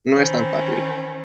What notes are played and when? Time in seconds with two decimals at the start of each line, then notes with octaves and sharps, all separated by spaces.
0.13 D#3 E3 C4 C#4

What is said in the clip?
No es tan fácil.